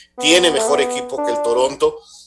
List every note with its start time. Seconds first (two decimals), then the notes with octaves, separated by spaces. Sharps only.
0.18 B3
0.57 A3
0.68 B3
1.18 D4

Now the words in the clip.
tiene mejor equipo que el Toronto,